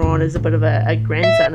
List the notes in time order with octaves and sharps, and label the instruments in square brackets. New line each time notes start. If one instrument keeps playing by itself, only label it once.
[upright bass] F2 C#3
A2
[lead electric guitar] E5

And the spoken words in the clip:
on as a bit of a, a grandson